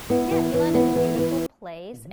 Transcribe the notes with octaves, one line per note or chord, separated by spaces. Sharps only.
B3 E4
E3
E3
B3
E3
E3